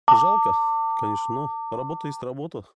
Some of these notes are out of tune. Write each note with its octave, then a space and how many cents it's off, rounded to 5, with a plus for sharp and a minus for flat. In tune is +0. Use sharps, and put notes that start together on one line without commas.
A5 +40 D6 +0